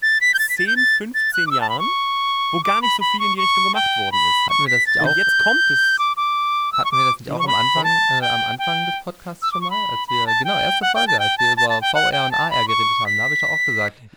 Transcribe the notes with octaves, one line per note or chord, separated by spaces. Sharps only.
A6
B6
G6
A6
B6
A6
G6
A6
A6
F#6
D6
E6
A5
B5
C#6
D6
B5
B5
C#6
C#6
G5
B5
C#6
B6
A6
G6
D6
D6
E6
C#6
D6
C#6
B5
A5
G5
G5
E6
D6
C#6
B5
B5
A5
G5
F#5
G5
A5
G5
A5
A5
A5
G5
F#5
G5
A5
B5
C#6
B6